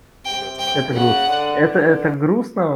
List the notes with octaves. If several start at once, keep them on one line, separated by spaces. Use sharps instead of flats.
C3 G5
G5
C#3 F#5
D3
D3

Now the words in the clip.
Или это нормально? Это грустно. Это, это грустно.